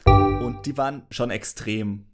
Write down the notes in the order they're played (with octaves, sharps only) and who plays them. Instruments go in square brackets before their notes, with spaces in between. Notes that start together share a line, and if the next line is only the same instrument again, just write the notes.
[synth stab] G1 G4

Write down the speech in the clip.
Und die waren schon extrem.